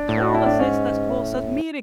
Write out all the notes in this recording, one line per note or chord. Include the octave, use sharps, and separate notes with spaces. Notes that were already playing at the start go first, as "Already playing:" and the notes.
Already playing: D4
A2
F#4
E4
D4
G#2 C#4
A2